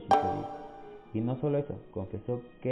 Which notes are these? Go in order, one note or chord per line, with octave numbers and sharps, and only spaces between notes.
D3 G5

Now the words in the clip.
sucedido. Y no solo eso, confesó que